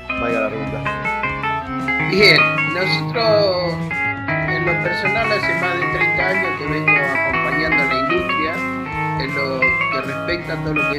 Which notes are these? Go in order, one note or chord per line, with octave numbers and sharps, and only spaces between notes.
C4 D#5
C#3
G#3 C5
A4
C#3 C5
A4
C4
G#4
D#3
E5
C#4 D#5
C#5
D#3 G#4
E3 E4
E3
C#4 G#4
D#3 E4
F#4
G#3 G#4
A4
C#3 G#4
F#4
C#4 E4
F#4
D#3 F#4
G#4
C#4 E4
E4
F#4
D#3
G#4
C#4 F#4
E4
E3 F#4
F#4
C4 G#4
E5
F#3 D#5
C#5
C4 C5
D#3 A4
E3 C5
E3 C5
C#5
E5
C#4 D#5
D#3
C#4 D#5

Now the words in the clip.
valga la redundancia. Bien, nosotros en lo personal hace más de 30 años que vengo acompañando a la industria en lo que respecta a todo lo que